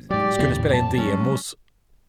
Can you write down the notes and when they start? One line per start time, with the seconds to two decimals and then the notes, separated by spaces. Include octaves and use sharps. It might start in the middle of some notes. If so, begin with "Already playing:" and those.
0.10 G#2 F#3 G4 D5
0.39 D#2 A2 C#3
0.73 F2 A5
0.98 F#3 G#3 C#4